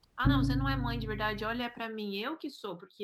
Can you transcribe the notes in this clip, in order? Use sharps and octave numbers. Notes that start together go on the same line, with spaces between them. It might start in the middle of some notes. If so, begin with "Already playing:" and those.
G#1 C3 C#4